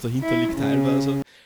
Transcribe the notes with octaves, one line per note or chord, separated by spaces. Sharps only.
E4
C#3